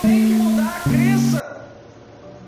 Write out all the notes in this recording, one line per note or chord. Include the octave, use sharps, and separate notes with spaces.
A3
C#3 A#3